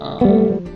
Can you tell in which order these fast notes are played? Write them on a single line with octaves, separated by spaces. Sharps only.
B3 G3 A3